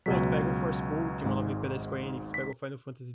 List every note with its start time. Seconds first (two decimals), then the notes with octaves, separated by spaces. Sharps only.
0.06 C#2 B2 F#3 B6
1.24 G#1 G#2 G#3
2.34 B6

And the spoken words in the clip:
Pô, tu pega o Forspoken, uma nova IP da Square Enix, pega o Final Fantasy